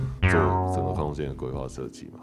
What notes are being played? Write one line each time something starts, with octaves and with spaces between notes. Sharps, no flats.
F#2